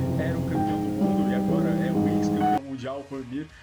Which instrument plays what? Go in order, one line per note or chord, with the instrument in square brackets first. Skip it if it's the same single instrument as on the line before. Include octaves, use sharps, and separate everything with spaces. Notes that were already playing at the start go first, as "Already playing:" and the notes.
Already playing: [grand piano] F#1 E2 C3
F3
G#2 G5
G3
E3
G#2
F#5